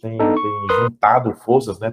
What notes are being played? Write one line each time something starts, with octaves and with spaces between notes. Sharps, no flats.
B3 D4 D#4 A4
C#6
A#4 B4 C6 D#6 F#6